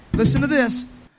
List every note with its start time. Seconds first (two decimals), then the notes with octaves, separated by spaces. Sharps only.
0.14 D#4
0.25 C#3
0.36 B3